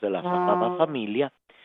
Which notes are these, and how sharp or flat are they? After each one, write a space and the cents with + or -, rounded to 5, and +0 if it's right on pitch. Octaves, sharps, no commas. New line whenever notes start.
F3 +45